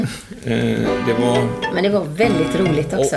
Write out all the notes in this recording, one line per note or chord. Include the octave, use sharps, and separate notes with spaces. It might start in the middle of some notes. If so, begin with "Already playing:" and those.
F#3 B3 D4 G4
G#4 E5 G5
A#4 A5
C#2 B2 C#4
C#3 E3 F5